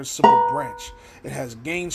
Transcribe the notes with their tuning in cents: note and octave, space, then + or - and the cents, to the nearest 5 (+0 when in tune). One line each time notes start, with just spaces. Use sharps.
B4 -15 A#5 +0